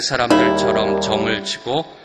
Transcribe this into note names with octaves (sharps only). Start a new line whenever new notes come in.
D#2 C#3 G3 D#4 E4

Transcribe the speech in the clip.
사람들처럼 점을 치고